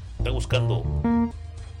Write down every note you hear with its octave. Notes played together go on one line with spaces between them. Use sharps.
A1
A#2
D2
A#3